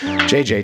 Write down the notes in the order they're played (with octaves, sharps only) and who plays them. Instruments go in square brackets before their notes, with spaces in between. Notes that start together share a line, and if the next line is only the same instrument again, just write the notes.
[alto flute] C#4
[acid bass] F#2 [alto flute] D4
[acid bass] F2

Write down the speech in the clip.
J.J.